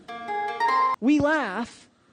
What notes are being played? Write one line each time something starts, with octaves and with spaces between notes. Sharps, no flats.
A#3
G#4
A#3
A#5
C4 C6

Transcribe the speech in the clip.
We laugh,